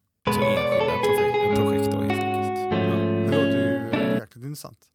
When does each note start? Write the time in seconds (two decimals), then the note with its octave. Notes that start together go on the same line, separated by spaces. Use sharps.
0.27 B2 G#3 B3 B4
0.42 C#5
0.57 D5
0.72 C#5
0.81 A4
0.88 B4
1.03 G#4
1.18 G#4
1.34 G#4
1.49 G#2 G#3 C#4
2.10 F#4
2.71 G#2 F3 A3 C#4
3.32 C#4
3.93 B2 F#3 A3 C#4 D4